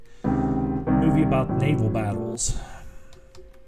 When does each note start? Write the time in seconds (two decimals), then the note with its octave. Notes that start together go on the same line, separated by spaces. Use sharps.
0.24 C#2 C3 D#3
0.87 C2 C3 D#3
1.49 A1 A2 F#3
2.11 A#2 A3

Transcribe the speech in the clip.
movie about naval battles.